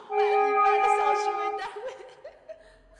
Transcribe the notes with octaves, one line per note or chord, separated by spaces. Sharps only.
G#4 G5